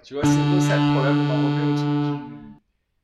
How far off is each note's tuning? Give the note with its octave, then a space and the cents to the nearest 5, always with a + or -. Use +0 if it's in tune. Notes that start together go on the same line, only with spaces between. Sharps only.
D3 -20 D4 +0